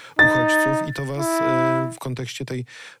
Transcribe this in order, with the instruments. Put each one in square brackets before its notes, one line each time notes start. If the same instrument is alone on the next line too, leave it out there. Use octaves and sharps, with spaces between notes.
[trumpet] D#4 [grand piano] A6
[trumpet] E4